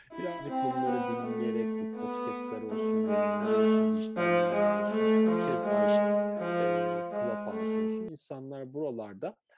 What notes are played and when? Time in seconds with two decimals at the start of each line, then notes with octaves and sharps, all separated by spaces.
0.12 E4
0.48 C4
0.86 B3
1.23 A3
1.96 B3
2.70 A3
3.07 G#3
3.43 A3
4.17 F3
4.53 G#3
4.90 A3
5.28 F3
5.64 G#3
6.38 F3
7.12 G#3
7.48 A3